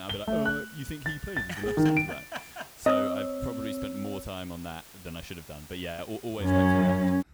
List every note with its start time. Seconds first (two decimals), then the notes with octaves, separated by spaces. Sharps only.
0.10 G7
0.27 A3
0.45 F#6
1.06 A6
1.37 A6
1.63 G#4
1.77 D#3
1.97 D7
2.86 C4 C#5 D#5 E6
6.39 F#2 C#4